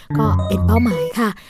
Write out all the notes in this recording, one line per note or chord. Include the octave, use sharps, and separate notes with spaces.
D3
F#2
D#5
F2
C#7
B4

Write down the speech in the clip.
ก็เป็นเป้าหมายค่ะ